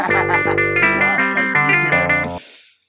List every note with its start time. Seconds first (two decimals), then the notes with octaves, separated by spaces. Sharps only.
0.09 G1 D4
0.34 D4
0.45 G1
0.58 D4
0.76 F4
0.82 G3 E4
1.01 D4
1.18 G3 C4
1.37 C4
1.55 D3 D4
1.69 G4
1.73 F4
1.92 F2 D4
2.09 D4